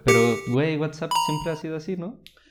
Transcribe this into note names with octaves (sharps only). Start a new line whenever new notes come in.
G4 C#7
A#5 B5